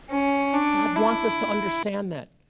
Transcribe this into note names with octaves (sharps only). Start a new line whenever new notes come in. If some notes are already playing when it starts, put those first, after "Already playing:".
C#4
D4
E4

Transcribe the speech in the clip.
God wants us to understand that